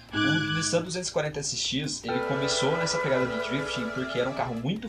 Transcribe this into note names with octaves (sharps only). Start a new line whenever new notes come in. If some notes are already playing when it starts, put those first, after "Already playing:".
G#2 D6 F#6 G#6
G#4 A4 B4 D5 E5 G5 F6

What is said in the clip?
O Nissan 240 SX, ele começou nessa pegada de drifting porque era um carro muito